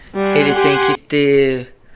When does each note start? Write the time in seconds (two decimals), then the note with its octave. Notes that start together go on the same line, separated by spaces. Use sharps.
0.15 G3 F#5 G#5 C6
0.54 G4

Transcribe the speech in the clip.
ele tem que ter